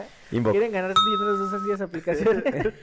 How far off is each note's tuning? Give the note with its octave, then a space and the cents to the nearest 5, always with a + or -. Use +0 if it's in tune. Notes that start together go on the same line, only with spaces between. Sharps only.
E6 -40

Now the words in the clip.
Inbox. ¿Quieren ganar dinero de esas 10 aplicaciones?